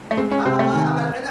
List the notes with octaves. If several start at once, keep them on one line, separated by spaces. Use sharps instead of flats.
A3
G#3 C4
C#4
C3 C4
A3
D#3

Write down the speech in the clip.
أنا ما عنا